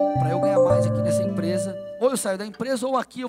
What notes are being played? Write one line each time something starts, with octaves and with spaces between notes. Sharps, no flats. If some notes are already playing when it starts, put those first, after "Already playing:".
Already playing: D4 D5 G5
C3
D4 D5
C5
A2 D5
A2
G3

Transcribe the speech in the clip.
para eu ganhar mais aqui nessa empresa, ou eu saio da empresa, ou aqui eu